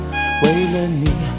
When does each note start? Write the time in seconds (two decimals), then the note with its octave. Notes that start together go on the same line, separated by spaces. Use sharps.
0.13 G#5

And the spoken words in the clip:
为了你，